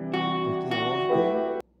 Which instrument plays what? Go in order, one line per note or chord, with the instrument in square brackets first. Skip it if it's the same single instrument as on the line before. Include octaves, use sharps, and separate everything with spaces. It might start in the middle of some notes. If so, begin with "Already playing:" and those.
Already playing: [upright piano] C3 E3 G3 D4
[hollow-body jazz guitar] F#4
F#4
[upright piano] A3 E4 G4 B4